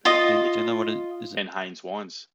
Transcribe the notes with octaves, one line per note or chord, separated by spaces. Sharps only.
F4 D#5